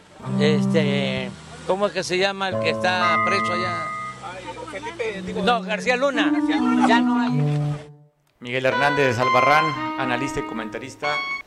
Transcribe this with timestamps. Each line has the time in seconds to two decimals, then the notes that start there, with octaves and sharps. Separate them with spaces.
0.19 C3 G3
2.52 A2 C#5 E5 C6
3.01 E5 C6 D#6 B6 C7
5.10 F#3
6.14 D4 D#4
6.57 B3
7.28 D3
8.71 B4
9.21 C6
9.77 D#4
11.03 C#6